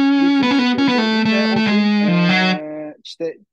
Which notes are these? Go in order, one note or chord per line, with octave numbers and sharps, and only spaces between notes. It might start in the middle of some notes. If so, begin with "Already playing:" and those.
Already playing: C#4
B3
C#4
B3
C#4
B3
A3
A3
A3
G#3
F3
F#3